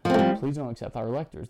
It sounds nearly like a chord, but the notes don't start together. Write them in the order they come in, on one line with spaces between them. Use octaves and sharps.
F3 C4 A3 G3